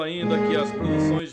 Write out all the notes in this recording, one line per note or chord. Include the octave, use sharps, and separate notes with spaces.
A#2 G#3 G#4
F2 D#3 G3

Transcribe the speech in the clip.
ainda que as produções